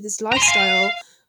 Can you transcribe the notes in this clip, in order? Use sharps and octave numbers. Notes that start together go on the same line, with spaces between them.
A#5
C6
G#5
F5